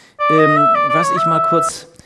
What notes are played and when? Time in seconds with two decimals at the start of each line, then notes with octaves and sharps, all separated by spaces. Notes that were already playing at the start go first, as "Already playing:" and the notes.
0.20 D5
0.38 D#5
0.57 E5
0.75 D5
0.89 D5
1.03 C#5
1.17 E5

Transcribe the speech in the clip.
ähm, was ich mal kurz